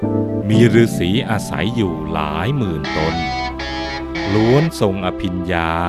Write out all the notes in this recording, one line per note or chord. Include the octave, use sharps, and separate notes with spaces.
G#2 A#3 D4 E4 A4
C3 E3 F#3 A3 C#4
E4 G#4
B3 F#5
G#4 C#5
E3 F3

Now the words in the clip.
มีฤาษีอาศัยอยู่หลายหมื่นตนล้วนทรงอภิญญา